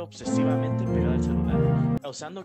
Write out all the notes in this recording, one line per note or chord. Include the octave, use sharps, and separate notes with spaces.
A#2 A3 C4
D#2 D3 F3 A#3
C2 C3 D#3 G3 A#3